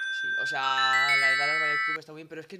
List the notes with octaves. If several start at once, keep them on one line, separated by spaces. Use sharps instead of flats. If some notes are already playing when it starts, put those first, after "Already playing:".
Already playing: G6
E6
A6
B6
C#7
B6